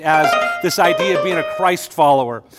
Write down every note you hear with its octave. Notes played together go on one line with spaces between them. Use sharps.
G5
F5
D#5
F5
D#5
C5
D5
D#5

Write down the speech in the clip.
as this idea of being a Christ follower.